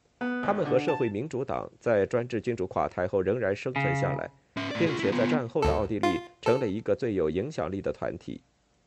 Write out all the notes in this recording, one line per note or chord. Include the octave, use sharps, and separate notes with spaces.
B3
G#1
D3
A5
C#3
C#4 E5
A2 D5
F4 G#4
C#4 E4
B3 F4
D2 A4
F4
A4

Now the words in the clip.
他们和社会民主党在专制君主垮台后仍然生存下来，并且在战后的奥地利成了一个最有影响力的团体。